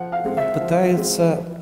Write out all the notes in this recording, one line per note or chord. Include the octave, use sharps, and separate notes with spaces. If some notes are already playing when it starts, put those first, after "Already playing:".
Already playing: F3 F#5
F5
G#3 C4
E5
F3
G#3 C4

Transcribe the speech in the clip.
пытается